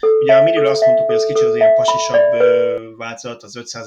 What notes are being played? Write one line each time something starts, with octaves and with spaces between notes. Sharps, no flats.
A4
E5
A4
E5
A4
A4
E5
B5
D5
B4